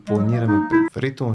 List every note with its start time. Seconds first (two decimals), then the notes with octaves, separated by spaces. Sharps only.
0.08 G#3
0.17 F#3
0.33 A#3
0.48 D#4
0.72 E4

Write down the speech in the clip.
планираме предварително,